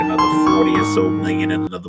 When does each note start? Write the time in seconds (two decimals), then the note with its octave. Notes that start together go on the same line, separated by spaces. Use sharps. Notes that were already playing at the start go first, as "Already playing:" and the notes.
Already playing: D#3 A5
0.18 C6
0.32 D#3
0.47 C#6
0.75 G#2 C#6
1.18 D#3